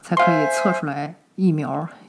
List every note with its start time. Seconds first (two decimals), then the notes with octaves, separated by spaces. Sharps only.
0.17 C5 E5 F5 G#5 C6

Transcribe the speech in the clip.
才可以测出来疫苗，